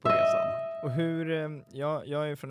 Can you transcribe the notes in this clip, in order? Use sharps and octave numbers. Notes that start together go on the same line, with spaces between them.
D#5 E5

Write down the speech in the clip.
på resan. Och hur, eh, ja, jag är från